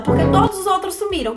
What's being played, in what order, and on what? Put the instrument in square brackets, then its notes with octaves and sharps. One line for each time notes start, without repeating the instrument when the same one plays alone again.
[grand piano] F1 F2 C#3 B3
C#4